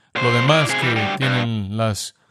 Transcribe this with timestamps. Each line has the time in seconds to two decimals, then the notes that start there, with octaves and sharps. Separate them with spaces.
0.16 A#2 C5
0.49 E4 D5
0.69 C3 G#4
0.82 E3 G3
0.96 D2 G3
1.22 G2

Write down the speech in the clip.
lo demás que tienen las